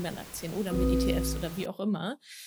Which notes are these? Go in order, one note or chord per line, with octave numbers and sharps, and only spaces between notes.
A#1 D#3 C4 F#4 B4 D#6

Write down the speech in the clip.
mit Aktien oder mit ETFs oder wie auch immer.